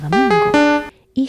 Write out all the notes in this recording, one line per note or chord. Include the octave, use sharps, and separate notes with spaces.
G4
G#4
D4